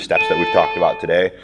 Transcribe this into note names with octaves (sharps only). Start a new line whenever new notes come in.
A4 D#7